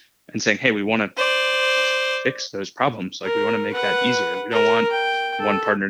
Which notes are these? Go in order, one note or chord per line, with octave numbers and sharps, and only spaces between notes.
C5 D5
A#4
B4 F#5
A#4
G5
A4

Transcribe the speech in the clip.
and saying, hey, we want to fix those problems. Like we want to make that easier. We don't want one partner